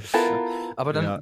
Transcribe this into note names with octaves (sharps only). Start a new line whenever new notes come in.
B3 E4 F4 A4 A#4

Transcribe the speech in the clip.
Ja. Aber dann ja.